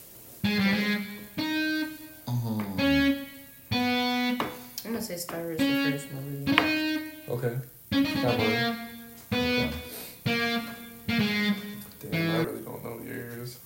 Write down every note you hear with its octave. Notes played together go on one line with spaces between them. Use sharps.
G#3
G3
G#3
D#4
C#4
B3
C#4
C#4
D#4
C#4
D#4
C#4
B3
A#3
B3
A#3
A#3
G#3
E3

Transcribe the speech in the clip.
but Mm. I'm gonna say Star Wars the first movie. Okay. She got mine. Okay. Damn, I really don't know yours.